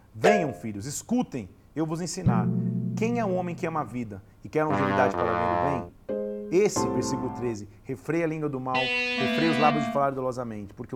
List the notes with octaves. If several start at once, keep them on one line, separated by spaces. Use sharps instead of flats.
A4 C5 D#5 F5 G#6
B2 F3 F#3 A3
G2
F2
G#3 C5
C2 A2 C4 G4 A5 C6
B3
A3 A#3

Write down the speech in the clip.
Venham, filhos, escutem, eu vos ensinar. Quem é o homem que ama a vida e quer longevidade para ver o bem? Esse, versículo 13, refreia a língua do mal, refreia os lábios de falar dolosamente, porque